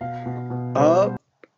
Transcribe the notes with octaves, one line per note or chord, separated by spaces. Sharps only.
B2 F5
B2
B2
G3 C5
G3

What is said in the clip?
Uh,